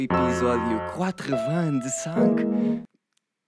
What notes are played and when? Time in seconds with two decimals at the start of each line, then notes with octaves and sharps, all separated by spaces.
0.10 F2 F#4 E6
1.32 E5
2.16 E3 G#3 A#3